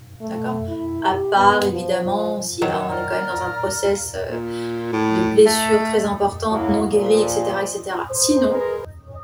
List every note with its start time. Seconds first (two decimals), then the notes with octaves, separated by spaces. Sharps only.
0.21 A3
0.69 E4
1.05 G4
1.37 B3
1.73 F3
2.04 F3
2.62 D#3 F#3
2.89 D5 A#5 F6
4.30 A#2
4.92 A2
5.46 A3
6.49 A2 C#3 F#3 A#3 E4
6.91 A#2 F3
8.11 C5
8.49 G#3 A#4 B4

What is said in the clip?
D'accord? À part évidemment si là on est quand même dans un process euh, de blessures très importantes, non guéries, etc. etc. Sinon,